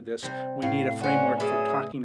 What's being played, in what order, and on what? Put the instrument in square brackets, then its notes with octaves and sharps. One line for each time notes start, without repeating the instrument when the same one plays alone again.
[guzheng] C3 G3 C5
[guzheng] A2 [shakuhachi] F5
[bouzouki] D3 C5 [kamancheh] C#4 [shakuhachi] F#5
[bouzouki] F#3 C#4 [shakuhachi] G#4 [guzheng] B4 D5 F5 [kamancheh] E5 D#6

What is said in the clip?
this. We need a framework for talking